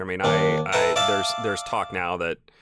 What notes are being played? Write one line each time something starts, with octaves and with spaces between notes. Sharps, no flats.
D#2 D4
A4 B4 E5 G5 A#5
D5 E5 F5 A5